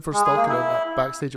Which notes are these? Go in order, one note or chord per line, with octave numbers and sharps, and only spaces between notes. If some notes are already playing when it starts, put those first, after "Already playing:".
G#3
G#4
A#3
E4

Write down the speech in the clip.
for stalking him at, backstage